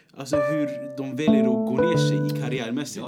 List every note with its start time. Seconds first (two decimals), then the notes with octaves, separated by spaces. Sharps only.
0.33 D5
1.28 A3
1.78 B4
1.94 D3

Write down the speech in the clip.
alltså hur de väljer att gå ner sig i karriärmässigt.